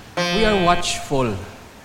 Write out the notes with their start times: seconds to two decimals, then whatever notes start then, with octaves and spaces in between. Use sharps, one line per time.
0.17 F3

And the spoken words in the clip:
We are watchful.